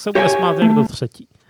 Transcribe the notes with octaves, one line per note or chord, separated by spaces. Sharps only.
G4 C#5 D#5 E5 G5 G#5
A3